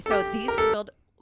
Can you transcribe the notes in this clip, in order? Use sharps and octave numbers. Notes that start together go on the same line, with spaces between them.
A4
G4
A#4
A4